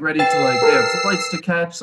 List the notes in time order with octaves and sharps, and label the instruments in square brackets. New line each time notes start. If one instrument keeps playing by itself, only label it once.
[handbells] B4 G5 A6 [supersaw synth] E6 C7
[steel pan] A4 A#4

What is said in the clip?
ready to like they have flights to catch.